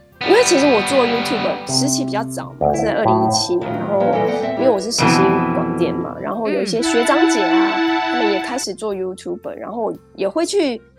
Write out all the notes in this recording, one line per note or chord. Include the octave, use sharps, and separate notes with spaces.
G3 B3
C3
D2
E4
A2
F2 A2 D#3 F3 F#3
F3 A#3 B4 C#5
E3 G3 E4 A4 D#5 G5
B3 D5 F#5 G5
C4 E5
G3 E4 B4
F2 B2 E3
E4 F#5 A5